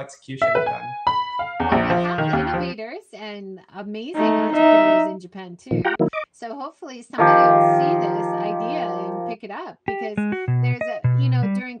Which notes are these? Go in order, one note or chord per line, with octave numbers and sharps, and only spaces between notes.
E5
B4
G#5
B5
F5
E2
A#1
F3
D#3
D#2
F3
A3 D#4
D#4 E5
A#2 D#3 F3
F4 G4 F#5 G5 A#5
D#3 F#3 A#3 E4
D#5 D6
D#3 F3 G4
G4
G#3
F#4
B2
D#5
B2
G3